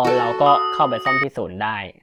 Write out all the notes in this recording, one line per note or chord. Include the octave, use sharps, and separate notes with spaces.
F#4 A4
D#6
D#6 A#6 C#7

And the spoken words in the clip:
เราก็เข้าไปซ่อมที่ศูนย์ได้